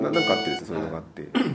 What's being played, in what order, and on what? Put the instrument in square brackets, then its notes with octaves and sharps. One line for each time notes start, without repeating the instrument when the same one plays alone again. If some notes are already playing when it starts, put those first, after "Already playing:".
Already playing: [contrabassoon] A2
[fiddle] F#5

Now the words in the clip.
ななんかあってですねそういうのがあって、